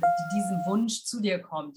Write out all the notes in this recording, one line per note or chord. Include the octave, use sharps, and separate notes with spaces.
F5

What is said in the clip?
mit diesem Wunsch zu dir kommt.